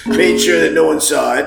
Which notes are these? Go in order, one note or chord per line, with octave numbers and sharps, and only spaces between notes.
A#3 C#4 G#4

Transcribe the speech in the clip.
made sure that no one saw it.